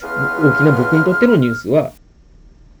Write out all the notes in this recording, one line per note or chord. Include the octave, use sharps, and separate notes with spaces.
E2 C#3 B3 B4 C6 F6